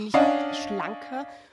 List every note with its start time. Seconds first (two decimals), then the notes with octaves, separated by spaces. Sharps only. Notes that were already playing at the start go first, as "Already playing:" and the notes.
0.14 C#4 D4 D5 D#5 F5 F#5